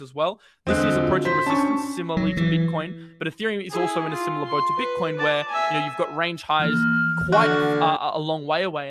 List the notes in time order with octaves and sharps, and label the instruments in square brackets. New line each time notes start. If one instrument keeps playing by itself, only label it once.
[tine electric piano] E2 D#6 F#6 [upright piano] D3 G#3 C4
[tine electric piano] F4 F#4
[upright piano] C5 B6
[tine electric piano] C#4 D4 [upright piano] A5 C#6
[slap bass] F#3
E3
[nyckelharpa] E4 G#4
F4
C6
B4
D5 A5
E5 G#5
[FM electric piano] E3 F3 A#3 [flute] F6
[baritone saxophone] D3 [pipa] F#4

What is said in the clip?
as well. This is approaching resistance similarly to Bitcoin, but Ethereum is also in a similar boat to Bitcoin where, you know, you've got range highs quite a, a long way away.